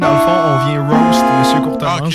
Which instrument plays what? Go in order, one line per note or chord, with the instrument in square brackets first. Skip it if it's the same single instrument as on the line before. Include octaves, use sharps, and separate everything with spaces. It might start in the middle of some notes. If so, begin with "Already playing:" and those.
[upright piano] D4 E4 [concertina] F#5 C#6
[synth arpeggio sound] A#3 C4 [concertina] F4 G#4 G#5